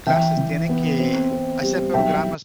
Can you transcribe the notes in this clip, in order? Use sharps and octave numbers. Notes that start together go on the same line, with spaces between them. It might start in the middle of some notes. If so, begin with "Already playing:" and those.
E3 E5 G5
E3
B3
C4
C4
G3
B1 E5 G5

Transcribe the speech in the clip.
clases tienen que hacer programas